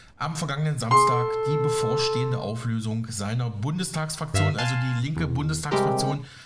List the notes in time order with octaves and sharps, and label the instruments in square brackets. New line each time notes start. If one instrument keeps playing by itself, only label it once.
[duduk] G#4 [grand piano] C6
[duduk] A4
[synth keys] G2 E5 F5
F5 G#5 A5 C6
E2
C3 G3 G#3 C4 G4 A#4